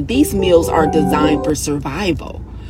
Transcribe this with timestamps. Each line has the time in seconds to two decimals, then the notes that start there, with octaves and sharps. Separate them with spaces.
0.14 E2 G4
0.31 C3
0.39 A4
0.47 E2
0.62 F#3 B4
0.75 F#3 G5
0.86 F#5
0.94 C4 G4
1.11 D4 B4
1.23 C5
1.28 D4